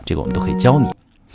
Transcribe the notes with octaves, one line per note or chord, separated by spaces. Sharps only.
F#3 A#4
B2
F#4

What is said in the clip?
这个我们都可以教你。